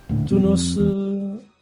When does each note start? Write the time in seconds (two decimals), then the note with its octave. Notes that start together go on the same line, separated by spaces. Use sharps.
0.09 D#1 A2 D3
0.31 F2 B2
0.44 F2
0.80 E2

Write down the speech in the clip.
tornou-se eh,